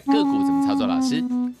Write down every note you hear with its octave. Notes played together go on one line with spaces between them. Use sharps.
C#4
D4
C#4
B3
C4
B3
B3